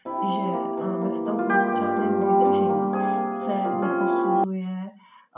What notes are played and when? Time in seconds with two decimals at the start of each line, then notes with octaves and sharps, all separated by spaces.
0.05 C3 E4
0.29 C3
0.54 A#3
0.77 E3
1.02 A#3
1.25 A#3
1.39 F4
1.49 A#3 G4
1.72 G2
1.96 G2
2.21 G3
2.44 G2
2.69 A#3
2.93 C3 G#4
3.17 A#3
3.41 C3
3.65 A#3 F4
3.82 C#4
3.88 C3
4.01 E4
4.13 A#3
4.18 G4